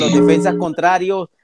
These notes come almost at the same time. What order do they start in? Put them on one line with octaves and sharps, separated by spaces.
F3 D4 G#4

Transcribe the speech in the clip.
los defensas contrarios,